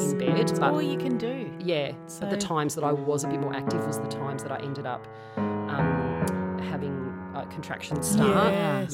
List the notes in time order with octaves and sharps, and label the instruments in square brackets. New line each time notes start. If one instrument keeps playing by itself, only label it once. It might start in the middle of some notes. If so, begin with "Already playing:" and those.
Already playing: [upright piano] F#3 G#3
E3
C#3
C#3
A2
G#2
E2
F#2
E2
F#2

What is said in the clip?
in, in bed, It's but all you can do. yeah, but the times that I was a bit more active was the times that I ended up um, having uh, contractions start. Yes.